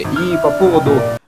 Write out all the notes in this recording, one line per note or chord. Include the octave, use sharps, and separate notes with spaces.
G#1
F6
E4
D4
F1
G5
A#2
D5